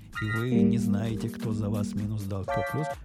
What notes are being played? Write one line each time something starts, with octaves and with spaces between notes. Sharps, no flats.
D#6 F6 A#6 B6
G3 A#3
C#5 F5 A5 D6 G6 B6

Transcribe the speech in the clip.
и вы не знаете, кто за вас минус дал, кто плюс.